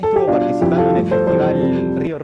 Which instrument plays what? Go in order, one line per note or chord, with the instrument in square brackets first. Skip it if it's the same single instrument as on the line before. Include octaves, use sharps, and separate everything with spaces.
[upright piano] A4
G4
B2 G3 D4 F4
F2 C3 F3 E4 G4
F4 A4
G2 F3 A3
A4 C5
F2 C3 E3 G3 A4 C5
F2 C3 G3